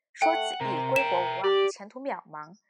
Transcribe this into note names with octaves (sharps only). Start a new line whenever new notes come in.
A3 F#5 G5
C3 A#4
E5 G5 E7
G4 D5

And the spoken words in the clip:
说子义归国无望，前途渺茫，